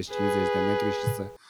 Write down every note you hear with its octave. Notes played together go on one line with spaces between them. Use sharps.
G#4 B4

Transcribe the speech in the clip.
de metri și să